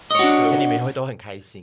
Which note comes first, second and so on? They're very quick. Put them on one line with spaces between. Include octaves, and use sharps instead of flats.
D#5 C#5 F#4 D4